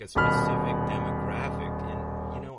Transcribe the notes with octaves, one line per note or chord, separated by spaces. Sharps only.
D#1 D#2 B2 B5 F6